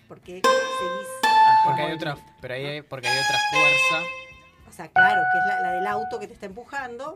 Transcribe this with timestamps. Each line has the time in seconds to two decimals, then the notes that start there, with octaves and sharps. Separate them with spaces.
0.44 C5
1.23 A5
3.04 G#5
3.53 C5
4.96 F#5 F#6